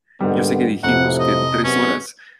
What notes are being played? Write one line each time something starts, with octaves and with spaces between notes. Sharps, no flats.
G#2 D3 G3 A#3 B3
F1 A2 C3 F3 F#5
D#5
F#2 C3 B3 C#4